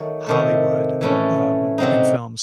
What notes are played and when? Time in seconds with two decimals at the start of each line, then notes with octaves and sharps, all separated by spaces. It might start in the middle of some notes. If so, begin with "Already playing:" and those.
Already playing: D#3 F#3 A3
0.26 C3 D#3 A3
1.01 A2 E3 A3 C#4
1.78 C3 F#3 C4 D#4